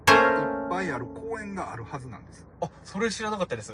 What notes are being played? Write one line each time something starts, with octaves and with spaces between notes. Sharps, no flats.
A3 A#3 C#4 A#4 C5 C#5